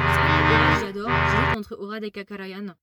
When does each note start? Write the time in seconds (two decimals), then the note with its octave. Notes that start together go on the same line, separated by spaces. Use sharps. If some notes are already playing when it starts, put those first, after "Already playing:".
Already playing: E2 C3 D#3
0.26 D#4
1.06 E2 C3 D#3